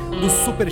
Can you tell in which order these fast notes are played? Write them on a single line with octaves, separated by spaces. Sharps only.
F#3 D#4 D#3 C3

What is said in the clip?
do Super